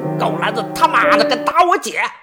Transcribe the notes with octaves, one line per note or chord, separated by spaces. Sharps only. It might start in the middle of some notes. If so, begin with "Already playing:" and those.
Already playing: C3 D#3 F#3 C4
D4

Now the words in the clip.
狗篮子，他妈的敢打我姐！